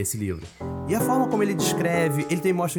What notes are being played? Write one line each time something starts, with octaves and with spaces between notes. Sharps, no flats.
F1
D#3 C4 G4 B4
D3 E3 F#3 G#3 F#4
D4 G#4 A4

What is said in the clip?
esse livro. E a forma como ele descreve, ele tem mostra